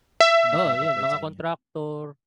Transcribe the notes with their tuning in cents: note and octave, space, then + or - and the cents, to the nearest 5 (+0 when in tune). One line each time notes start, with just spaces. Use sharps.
E5 +20